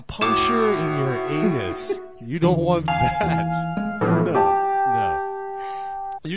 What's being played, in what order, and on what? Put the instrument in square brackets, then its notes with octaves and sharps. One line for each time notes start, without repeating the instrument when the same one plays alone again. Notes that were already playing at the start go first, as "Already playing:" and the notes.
[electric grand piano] A2 [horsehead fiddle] F#4 E5 [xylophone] D6 E7
[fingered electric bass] E2 D3 E3
[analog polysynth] F5 [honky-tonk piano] G#5
[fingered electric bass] D#2 E3
G#3
[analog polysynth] A2 [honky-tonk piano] E3 F3 B3
[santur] G4 A5